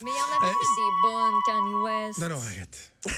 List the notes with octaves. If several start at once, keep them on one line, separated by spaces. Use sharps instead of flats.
B5 C#6